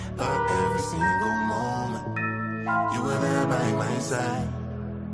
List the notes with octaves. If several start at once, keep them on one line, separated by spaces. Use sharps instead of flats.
G4 A#4 B4
A#5 G6 A#6
E6 A6 A#6 D#7
F5 G5 B5 C6 F6
C#3 E3